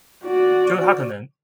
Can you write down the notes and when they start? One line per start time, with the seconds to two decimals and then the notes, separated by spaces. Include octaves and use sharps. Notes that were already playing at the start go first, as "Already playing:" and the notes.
0.24 F#4 D5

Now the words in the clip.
就是它可能